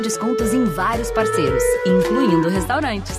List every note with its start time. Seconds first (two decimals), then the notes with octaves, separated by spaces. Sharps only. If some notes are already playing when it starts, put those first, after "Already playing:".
Already playing: A4
0.96 A#4
1.14 A4
1.32 A#4
1.49 B4
1.77 B4
2.04 F4
2.22 E4
2.40 D#4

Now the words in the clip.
descontos em vários parceiros, incluindo restaurantes.